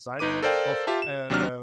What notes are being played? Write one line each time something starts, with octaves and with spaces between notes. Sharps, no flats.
G1 D#4 B4 D6 D#7
A4 A#4 C5 D5 F5 G5
F4 G4 E5 A5
E7
D#2 C3 F#3 D4 A5 F6